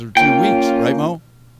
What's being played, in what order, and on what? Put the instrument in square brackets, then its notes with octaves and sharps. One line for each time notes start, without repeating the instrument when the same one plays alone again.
[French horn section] A#3 C#4 F4 [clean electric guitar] G5